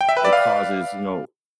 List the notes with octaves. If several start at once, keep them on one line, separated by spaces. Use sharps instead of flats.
G5
E5
B4
D5
F5